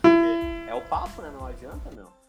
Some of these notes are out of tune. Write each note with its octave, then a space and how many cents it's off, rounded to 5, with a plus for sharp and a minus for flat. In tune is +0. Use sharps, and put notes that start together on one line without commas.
E4 +30